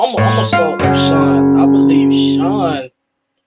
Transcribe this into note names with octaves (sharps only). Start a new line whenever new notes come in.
A2
F4
F#2 C#3